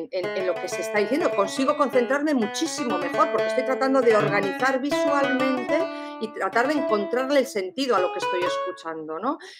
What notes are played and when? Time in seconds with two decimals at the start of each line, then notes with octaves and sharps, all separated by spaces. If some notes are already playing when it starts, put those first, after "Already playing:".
0.24 G#3
0.40 A3
0.56 B3
0.72 A3
0.96 G#3
1.20 A3
1.32 A3
1.44 C#4
1.57 D4
1.68 C#4
1.93 G#3
2.42 B3
2.66 C#4
2.78 D4
2.90 D4
3.01 C#4
3.14 A3
3.38 A3
4.02 A3
4.10 B3
4.20 D3
4.27 E3
4.43 C#4
4.60 C#4
4.91 E4
5.07 D4
5.23 B3
5.40 D4
5.57 F#4
5.69 E4
5.80 D4
6.53 C#4
6.65 D4
6.77 E4
6.89 E4
7.97 G#4
8.22 B4
8.42 B4
8.46 C#5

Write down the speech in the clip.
lo que se está diciendo, consigo concentrarme muchísimo mejor porque estoy tratando de organizar visualmente y tratar de encontrarle el sentido a lo que estoy escuchando, ¿no?